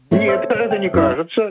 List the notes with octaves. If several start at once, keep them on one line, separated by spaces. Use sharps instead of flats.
A3 C4 C#5
C5 E5
G5
F#2 E4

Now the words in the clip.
Нет, это не кажется.